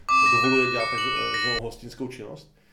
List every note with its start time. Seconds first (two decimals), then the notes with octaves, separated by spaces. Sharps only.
0.09 D6
0.26 A#6
0.44 F#6
0.63 D6
0.80 C#7
0.98 F#7
1.16 D#7
1.34 A#6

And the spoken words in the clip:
dovoluje dělat takzvanou hostinskou činnost,